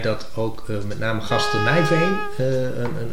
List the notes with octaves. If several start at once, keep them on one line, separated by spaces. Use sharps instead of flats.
G#4